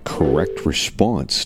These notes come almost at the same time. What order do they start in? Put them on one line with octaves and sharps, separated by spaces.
B4 G4 A4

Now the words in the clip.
correct response